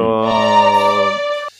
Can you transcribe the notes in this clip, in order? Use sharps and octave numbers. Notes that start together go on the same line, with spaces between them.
D5 A#5
D5